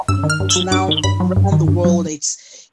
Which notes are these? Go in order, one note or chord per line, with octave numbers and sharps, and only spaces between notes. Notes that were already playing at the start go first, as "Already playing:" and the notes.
G2 E6
D#3
F6
G2
E6
F#3
G2 D6
D#3
G2 B5
F#3
G2
D#3
G2
F#3